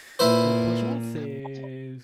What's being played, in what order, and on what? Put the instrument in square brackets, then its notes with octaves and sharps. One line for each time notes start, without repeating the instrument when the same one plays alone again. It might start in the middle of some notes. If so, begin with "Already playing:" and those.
[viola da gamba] A#2 [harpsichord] E4 B4 C5